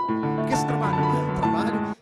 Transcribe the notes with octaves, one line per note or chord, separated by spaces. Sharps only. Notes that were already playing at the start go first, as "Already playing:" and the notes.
Already playing: B5
A2
D3
A3
D3 A5
D3
F#2 B5
D3 A5
B5
B3
F#2
A2 A5
G#3
G#3